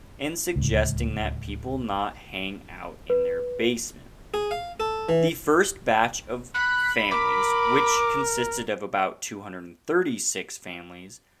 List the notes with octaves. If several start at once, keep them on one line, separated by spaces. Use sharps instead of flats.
D1 C#2
B4
G#4
F5
A4
E3
B5 F#6
A#4 D6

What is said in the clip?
and suggesting that people not hang out in their basement. The first batch of families, which consisted of about 236 families,